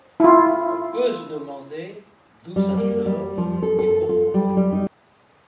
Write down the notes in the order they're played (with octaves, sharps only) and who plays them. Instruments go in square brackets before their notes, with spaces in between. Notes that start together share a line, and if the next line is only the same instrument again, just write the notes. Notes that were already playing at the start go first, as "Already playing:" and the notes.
[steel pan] E4 F4
[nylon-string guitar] G3
A#3
G3
F3
A4
A4
F4
G3
G3
D#4